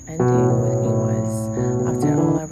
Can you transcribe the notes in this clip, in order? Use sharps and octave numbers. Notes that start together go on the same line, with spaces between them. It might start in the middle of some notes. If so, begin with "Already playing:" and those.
B2
A2
B2
A2
A2
B2
B2
D3
E3